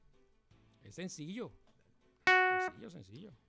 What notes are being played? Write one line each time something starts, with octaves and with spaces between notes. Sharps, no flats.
F#4